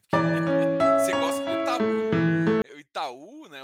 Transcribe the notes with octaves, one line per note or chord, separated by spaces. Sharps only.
E3 D5
C#4
C#4 E5
C#4 C#5
E4
A3
E3
A3